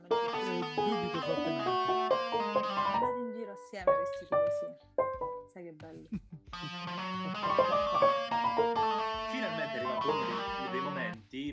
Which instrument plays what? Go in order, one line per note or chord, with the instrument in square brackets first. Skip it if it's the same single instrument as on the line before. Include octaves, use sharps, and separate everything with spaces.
[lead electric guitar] A#3 [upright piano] A#4 A#5
[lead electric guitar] A#3
[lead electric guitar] B3 [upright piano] A4 A5
[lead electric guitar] B3
[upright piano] G#4 G#5
[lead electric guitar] A#3
C4
[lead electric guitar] B3 [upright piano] D5
[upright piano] C#5
D4 D5
E4 E5
[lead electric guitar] G#3
[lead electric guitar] A3 [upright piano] F#4 F#5
[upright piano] F#4 F#5
[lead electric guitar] A#3 [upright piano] C5 C6
[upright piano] A#4 A#5
[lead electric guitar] G#3
[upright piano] C5 C6
[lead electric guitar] G#3
G3
[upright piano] C6
B5
A#5
B4 B5
C#5 C#6
D5 D6
C5 C6
B4 B5
[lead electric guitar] F3
F3
F#3
G#3
[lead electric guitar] G3 [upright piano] C6
[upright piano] C#6
C5 C6
[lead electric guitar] G#3
[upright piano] D5 D6
[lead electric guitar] A3
[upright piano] D6
C#5 C#6
[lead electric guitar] A#3
[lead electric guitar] A#3 [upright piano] A#5
[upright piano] B5
A#4 A#5
[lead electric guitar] A#3 [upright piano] A4 A5
[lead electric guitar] A3
G#3
A3
[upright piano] C6
[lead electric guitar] A3 [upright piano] B5
[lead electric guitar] G#3 [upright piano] A#4 A#5
[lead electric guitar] F3
F#3
G3
F#3
F3